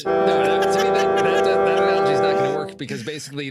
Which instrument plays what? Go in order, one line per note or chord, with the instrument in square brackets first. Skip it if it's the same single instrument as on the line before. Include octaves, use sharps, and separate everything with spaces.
[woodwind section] E2 A#2 E3 [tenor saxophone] G3